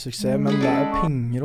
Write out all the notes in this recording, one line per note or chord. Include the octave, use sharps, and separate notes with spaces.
G#3
G#4 F#5 B5
G#3 C#4 A4 D5
C#6